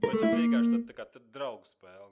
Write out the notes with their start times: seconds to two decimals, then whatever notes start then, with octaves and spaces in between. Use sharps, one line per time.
0.03 A#4
0.13 A3
0.23 E4
0.32 A#3